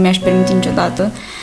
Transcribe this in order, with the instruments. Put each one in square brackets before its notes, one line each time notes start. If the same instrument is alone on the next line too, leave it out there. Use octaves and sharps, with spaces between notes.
[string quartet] B2 B3 C#5